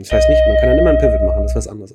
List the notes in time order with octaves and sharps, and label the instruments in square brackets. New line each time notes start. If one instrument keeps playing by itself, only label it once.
[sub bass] B1 [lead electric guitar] D#5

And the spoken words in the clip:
Das heißt nicht, man kann dann immer einen Pivot machen, das ist was anderes.